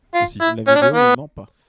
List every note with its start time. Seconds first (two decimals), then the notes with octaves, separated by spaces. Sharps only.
0.14 F4
0.41 E4
0.67 C#4
0.75 D4
0.82 C#4
0.94 B3